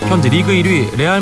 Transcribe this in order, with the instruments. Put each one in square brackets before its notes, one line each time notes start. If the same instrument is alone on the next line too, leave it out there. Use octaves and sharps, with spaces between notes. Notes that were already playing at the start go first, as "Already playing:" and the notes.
[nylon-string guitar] G#2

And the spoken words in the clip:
현재 리그 1위 레알